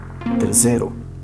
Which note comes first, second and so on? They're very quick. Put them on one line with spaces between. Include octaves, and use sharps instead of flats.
F4 A#3 C4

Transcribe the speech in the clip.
Tercero,